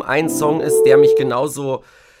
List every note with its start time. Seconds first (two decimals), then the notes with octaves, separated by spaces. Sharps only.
0.21 G2 C3 B3 D4 E4
0.58 F#4 A4